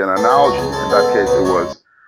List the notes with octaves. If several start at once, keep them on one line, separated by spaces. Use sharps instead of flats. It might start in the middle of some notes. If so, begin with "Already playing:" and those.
B3 A4
G#4
C#2
F#4
C#3 G#4
G#3 A4
B3 G#4
A4
C#2
C#3 B4
G#3 C#5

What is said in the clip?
an analogy. In that case, it was,